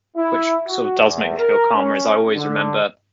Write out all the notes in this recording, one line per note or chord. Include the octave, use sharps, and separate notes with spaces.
E4
F#4
E2
A#4
C#4
D3